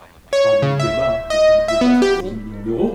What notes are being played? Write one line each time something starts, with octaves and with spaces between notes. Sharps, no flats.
C#5
C#3
E5
D#5
E5
B3
G4